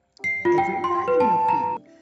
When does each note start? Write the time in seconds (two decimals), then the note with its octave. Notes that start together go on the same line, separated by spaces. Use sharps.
0.24 C7
0.45 F4
0.58 G5
0.84 C6
1.08 B4
1.20 A5
1.49 A#5